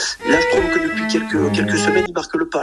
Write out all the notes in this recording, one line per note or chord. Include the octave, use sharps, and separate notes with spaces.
A#4 B4
E4 E5
A3
G#2 G3
G#4